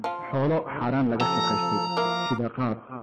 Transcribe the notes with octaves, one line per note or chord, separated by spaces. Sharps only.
F3 F4
F3 G4 A4 A#5
A#3 E4 F5 D6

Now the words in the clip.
xoolo xaaraan laga shaqaystay. Sida qaad